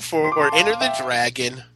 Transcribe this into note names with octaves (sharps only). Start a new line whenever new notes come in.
C6
D6
A5 C6
F5 A5
E5 G5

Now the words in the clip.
for Enter the Dragon.